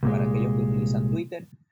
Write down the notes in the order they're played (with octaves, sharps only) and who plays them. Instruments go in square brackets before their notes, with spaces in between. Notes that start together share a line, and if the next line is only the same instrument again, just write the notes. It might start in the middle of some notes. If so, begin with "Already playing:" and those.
[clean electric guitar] C2 A#2 G#3